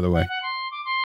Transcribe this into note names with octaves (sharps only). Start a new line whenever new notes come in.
F#5
F#5
C6
D6
C6